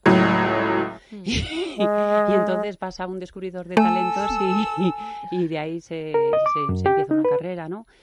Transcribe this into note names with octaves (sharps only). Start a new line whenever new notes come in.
C#2 A2 F#3
G#3
A3 A4 G#5 E6
A#4
D#5
D6
F#2
G4
D#4
B4